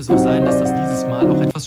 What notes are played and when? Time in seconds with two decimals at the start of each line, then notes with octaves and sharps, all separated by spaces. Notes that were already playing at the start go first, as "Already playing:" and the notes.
0.09 C3 F#3 C4 D#4 F#5
0.28 D#5
0.42 C5
0.47 D5
0.65 F#5
1.21 D3 F#3 C4 D#4